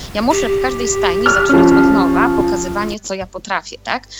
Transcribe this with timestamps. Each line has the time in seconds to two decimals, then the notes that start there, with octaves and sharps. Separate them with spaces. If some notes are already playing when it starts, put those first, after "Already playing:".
0.31 G4
1.26 F6
1.49 F3 C#4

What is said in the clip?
Ja muszę w każdej stajni zaczynać od nowa pokazywanie, co ja potrafię, tak?